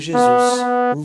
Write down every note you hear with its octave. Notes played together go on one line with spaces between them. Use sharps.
B3
B3